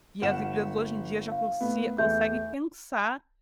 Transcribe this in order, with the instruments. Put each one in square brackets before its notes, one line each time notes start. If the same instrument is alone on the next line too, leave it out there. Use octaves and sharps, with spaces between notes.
[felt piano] G1 F#5 E7
[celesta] F5
[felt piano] A2 B3
[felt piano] E2 A3 [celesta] E5 G6